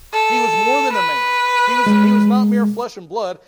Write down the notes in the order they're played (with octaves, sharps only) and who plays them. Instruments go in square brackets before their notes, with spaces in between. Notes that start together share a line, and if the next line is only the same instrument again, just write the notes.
[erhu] A4
B4
[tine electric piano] G#3